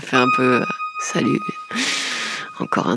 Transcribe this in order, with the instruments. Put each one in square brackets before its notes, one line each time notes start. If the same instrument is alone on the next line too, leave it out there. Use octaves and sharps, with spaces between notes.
[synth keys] D#6 D#7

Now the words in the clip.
fait un peu salut. Encore un